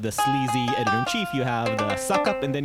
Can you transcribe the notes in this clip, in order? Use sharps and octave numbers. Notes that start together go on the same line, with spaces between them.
G#4
G#4
G#4
G4
F4
C4
D4
C4
D4
C4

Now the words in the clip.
the sleazy editor in chief, you have the suck up, and then